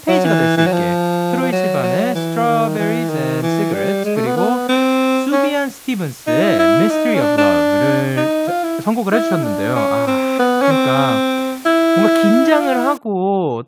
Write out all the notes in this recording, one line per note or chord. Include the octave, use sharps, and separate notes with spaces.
F#3
E3
E3
F#3
F3
F3
F#3
F#3
E3
D#3
E3
D#3
E3
G3
G#3
A3
B3
B3
C4
C#4
D#4
E4
E4
D#4
C#4
D4
D4
D#4
F4
E4
E4
D4
C#4
C4
B3
C#4
C4
E4
E4
F4
E4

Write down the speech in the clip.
페이지가 될수 있게 트로이 시반의 Strawberries and Cigarettes 그리고 수비안 스티븐스의 Mystery of Love를 선곡을 해주셨는데요. 아, 그러니까 뭔가 긴장을 하고